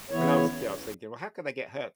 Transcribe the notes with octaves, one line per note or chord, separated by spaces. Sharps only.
C#3 E3 B3 E4 C#5